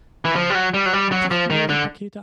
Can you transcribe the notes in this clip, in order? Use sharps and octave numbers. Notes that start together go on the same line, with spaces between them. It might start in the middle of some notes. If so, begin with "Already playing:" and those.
E3
F3
G3
F#3
G3
F#3
G3
F#3
F3
D#3
D3